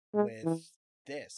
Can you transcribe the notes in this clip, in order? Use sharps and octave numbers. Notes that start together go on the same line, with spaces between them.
G#3
E3